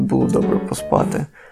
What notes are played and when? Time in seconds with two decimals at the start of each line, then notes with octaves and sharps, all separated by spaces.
0.20 F3 A4
0.41 F#3 G3 C#4 F#4 G#4 A4
0.76 D2 D#5
0.96 C3 E3 F#3 G3 A3